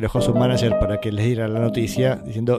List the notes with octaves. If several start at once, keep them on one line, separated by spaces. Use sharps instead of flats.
D3 G3 B3 D4 D5
E5
D#5
D#5
E5
G#2 D#3 G3 C4 D#5
D5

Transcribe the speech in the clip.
dejó a su manager para que les diera la noticia diciendo,